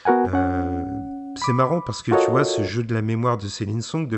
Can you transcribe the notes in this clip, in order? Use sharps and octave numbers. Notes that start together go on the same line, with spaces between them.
B3 F#4 A#4 F#5 G#5
C#4 F#5
B5 D6
F4 F#4 A4 A#4 C#5 D#5